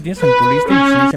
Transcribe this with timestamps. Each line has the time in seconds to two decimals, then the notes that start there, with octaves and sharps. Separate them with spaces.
0.20 B4
0.68 C#4